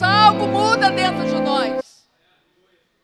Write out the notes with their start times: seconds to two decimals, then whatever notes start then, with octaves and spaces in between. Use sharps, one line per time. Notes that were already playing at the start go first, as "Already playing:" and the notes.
Already playing: A2 F#3 A#3 C#4 E4
0.09 B3
0.20 B3
0.29 C4
0.70 E3 A3 D4 G4
1.11 C4
1.51 E3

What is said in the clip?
Algo muda dentro de nós.